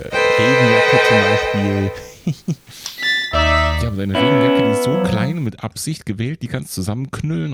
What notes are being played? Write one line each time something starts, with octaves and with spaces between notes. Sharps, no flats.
A4 B4 C5 D#5 G5
A6 B6
D#2 D#4 D5 E5 B6
B3 C#4 E4
F3 F#3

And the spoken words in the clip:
Regenjacke zum Beispiel. ja, aber deine Regenjacke, die ist so klein mit Absicht gewählt, die kannst du zusammenknüllen